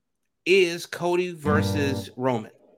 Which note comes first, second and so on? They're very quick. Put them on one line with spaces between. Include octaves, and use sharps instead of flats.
G2 A#2 A#3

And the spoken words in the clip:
is Cody versus Roman.